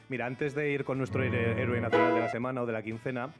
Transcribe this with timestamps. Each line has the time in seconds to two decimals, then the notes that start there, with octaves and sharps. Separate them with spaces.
1.08 F#2 A2
1.93 E4 G#4 B4 E5 F5